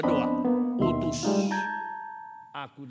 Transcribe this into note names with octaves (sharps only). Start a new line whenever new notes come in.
F2 B3 C4 D4 D#5 B5
A#3 B3
D#2 B2 D#3 E5 C6
G3 G#3 D#4 F4
A5 A#5 G6 G#6